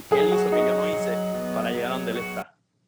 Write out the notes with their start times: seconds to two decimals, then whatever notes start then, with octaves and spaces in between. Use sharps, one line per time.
0.11 F#3 G#4
0.32 F#4
0.52 D#4 F#4
0.93 F#3
1.35 B3
1.75 F#3
2.16 F#4